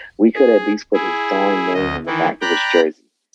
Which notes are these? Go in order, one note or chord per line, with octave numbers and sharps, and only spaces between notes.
G#4
E4 G#4
D2 D#5
D#3 E3 E4
D5 G5 A#5 B5 F#6